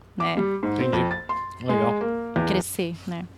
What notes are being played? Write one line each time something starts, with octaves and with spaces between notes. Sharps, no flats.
D6
G3
G#2
C4
F2
A6
C6
G#3
A#3
E2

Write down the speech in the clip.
né? Entendi. Legal. Crescer, né?